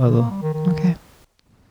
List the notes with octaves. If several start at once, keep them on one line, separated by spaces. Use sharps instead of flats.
D3
A#3
G3
D#3
D#3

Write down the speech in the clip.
Also Okay.